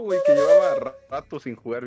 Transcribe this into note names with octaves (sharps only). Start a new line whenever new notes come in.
C#5
D5
C#5
D5
C#5